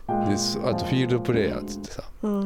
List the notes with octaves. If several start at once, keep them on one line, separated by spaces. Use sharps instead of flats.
A#2 G#3 G5
A#2 F3 G#3
D2 D3 G#3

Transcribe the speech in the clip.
ですあとフィールドプレーヤーっつってさ、うん。